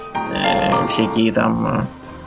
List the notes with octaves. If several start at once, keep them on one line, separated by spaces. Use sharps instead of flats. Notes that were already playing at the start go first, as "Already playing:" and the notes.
Already playing: A3 D#6
A2 G5 A#5
A3 F5 A5
A2 A#5 D6
A2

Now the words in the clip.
э, всякие там э,